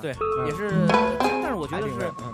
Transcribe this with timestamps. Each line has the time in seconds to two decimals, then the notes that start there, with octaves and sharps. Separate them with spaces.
0.21 A4 D#6 E6
0.71 E3 G#3
0.89 A3 B4 G#6
1.20 C4 G#4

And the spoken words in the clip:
对，嗯也是呃，其实但是我觉得是